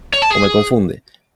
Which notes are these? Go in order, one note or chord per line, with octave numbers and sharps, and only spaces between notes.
C#5
A5
G#4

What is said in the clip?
o me confunde.